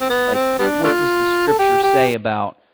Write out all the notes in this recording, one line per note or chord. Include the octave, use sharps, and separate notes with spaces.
C4
B3
C4
G3 B3 D4
A3 D4 F4
A4
G4
G4